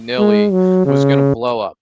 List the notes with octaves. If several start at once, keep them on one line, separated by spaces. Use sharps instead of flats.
G#3
F#3
C#3